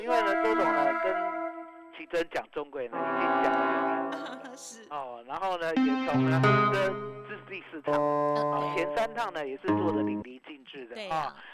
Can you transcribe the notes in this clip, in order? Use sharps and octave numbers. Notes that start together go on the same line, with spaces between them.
E4 F5
C3 E3 C4 C#4
C4
C3
G#3
D3
G#2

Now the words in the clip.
因为呢，周董呢跟奇珍讲中贵呢，已经讲了两年 了，是。哦，然后呢也从呢这。这是第四趟了，啊，前三趟呢也是做的淋漓尽致的啊。